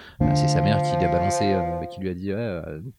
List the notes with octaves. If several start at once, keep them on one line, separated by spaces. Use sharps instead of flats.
D3 F3 A3 D4